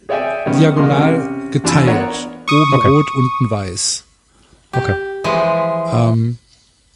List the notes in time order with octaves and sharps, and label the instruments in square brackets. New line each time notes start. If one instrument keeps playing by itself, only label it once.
[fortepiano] G#4 C#5 D5 E5 G5 G#5
D#3 F#3 B3 C#4
A1 B2 G#3 A#4 C6 D6
C3 C#4
E2 D4 F4 G#5 B5 E6
B3 A#4 C#5 D5 F#5 A#5
[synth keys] C#6 D#6
[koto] G4
E3 F3 G#3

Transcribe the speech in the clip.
diagonal geteilt. Oben Okay. rot, unten weiß. Okay. Ähm,